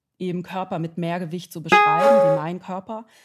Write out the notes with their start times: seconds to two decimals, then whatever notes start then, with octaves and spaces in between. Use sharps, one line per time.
1.72 G#4
2.01 C#5